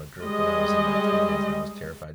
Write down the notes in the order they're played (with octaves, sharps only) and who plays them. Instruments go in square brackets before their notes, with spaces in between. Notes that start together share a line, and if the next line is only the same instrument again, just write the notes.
[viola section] G3 G#3 D#5